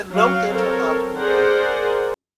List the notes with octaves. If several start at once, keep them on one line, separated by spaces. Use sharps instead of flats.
F#3 F5
C4 A4 A#4 C#5
G#4 A#4 C5 D5 F#5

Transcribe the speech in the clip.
é não ter contato com o meu cliente.